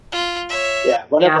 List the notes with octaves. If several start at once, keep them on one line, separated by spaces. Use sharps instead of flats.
F4
C#5 E5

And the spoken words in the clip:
yeah, whenever Yeah.